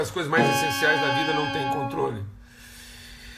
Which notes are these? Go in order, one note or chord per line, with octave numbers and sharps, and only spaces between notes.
A#2 C#3 C#4 C#5 G#5 G6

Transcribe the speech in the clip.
as coisas mais essenciais da vida não têm controle.